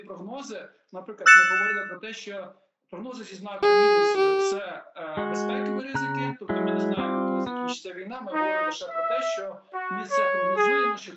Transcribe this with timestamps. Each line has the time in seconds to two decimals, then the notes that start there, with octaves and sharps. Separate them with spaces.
1.26 E6 F#6 A6 C#7 E7
3.63 G#4
4.17 G4
5.17 G#3 F#4
5.94 C#3 A#5 F#6
6.49 F#3 G#3 E4
6.97 G3 C4 F4 D6
7.46 B3
8.33 D#4
8.89 E5
9.73 F#4
10.10 C#5
10.55 G#4